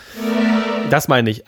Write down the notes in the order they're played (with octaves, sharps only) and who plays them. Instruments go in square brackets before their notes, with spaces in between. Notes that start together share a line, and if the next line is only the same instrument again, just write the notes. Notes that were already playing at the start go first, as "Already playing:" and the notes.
[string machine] A3 B3 A4 A#4 D5 E5